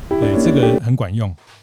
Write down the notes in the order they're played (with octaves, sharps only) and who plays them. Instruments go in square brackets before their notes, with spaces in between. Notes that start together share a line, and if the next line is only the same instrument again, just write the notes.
[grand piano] E4 [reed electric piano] G4
[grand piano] D4
[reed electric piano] A#3 [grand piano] C#4
[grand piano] D4
[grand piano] A3 [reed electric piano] G4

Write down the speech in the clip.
对，这个很管用。